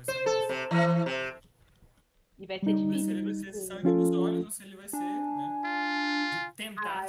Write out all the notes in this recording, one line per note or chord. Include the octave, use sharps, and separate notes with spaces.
C5
A4
C3
E3
C3
G3 D#4
F3 C#4 F4 A4
D4 G#5
F4